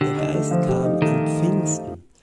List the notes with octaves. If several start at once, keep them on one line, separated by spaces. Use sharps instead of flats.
D3 G4
D#4
A3
F3
G4
D#4
D#3 A3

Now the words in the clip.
der Geist kam an Pfingsten,